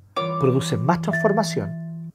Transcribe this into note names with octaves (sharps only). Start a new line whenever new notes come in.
E3 G3 F4 C#5 D6
E5 A6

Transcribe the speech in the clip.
producen más transformación